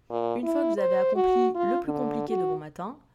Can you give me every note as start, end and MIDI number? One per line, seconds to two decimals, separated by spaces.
0.11 0.34 46
0.43 0.74 64
0.78 1.14 72
1.16 1.50 66
1.56 1.79 65
1.86 2.25 50
2.28 2.55 66